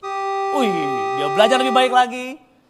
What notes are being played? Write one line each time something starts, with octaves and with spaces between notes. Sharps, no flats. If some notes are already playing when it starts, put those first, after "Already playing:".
G4 D#6